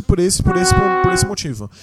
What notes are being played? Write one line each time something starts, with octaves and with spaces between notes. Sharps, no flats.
C4 F#4